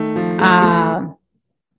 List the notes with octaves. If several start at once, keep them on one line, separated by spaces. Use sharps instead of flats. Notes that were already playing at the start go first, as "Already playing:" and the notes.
Already playing: D#3 A3
F3
A3
A3